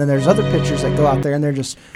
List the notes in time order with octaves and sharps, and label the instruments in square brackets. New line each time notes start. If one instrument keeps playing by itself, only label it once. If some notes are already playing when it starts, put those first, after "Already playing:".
[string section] G#1 F#2 C#3 F#3 B4 D#5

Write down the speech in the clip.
And there's other pitchers that go out there and they're just